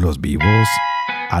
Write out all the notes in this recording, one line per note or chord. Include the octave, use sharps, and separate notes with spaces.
F5 G#5 B5
B3 B4 G#5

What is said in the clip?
los vivos a